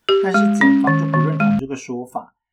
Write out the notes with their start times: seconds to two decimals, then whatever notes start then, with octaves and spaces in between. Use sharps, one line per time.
0.09 G4
0.34 G#3
0.61 C#4
0.87 D#3
1.13 D#3
1.40 G#3